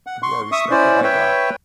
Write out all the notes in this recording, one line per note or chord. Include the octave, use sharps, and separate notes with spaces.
F#5
C6 C#6
E5 C#6 D#6
C#4 E4 C5 D5
B4 C#5 E5 G5